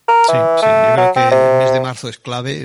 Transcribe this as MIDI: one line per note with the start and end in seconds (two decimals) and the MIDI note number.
0.08 0.28 70
0.29 0.62 52
0.63 0.93 57
0.98 1.09 54
1.16 1.27 60
1.31 1.81 48